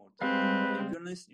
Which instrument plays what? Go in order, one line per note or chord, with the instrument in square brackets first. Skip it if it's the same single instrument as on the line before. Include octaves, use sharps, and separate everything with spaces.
[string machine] G3 [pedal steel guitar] G#3 F5 [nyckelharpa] C4 [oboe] B4